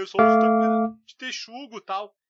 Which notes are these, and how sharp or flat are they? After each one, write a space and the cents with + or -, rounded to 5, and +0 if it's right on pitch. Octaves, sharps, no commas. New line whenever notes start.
A3 +0 F5 -5 D6 -20